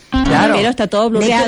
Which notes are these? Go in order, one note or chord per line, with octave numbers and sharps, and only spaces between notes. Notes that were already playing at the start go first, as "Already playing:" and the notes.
C4
B2 G#3 B3 C#4
D4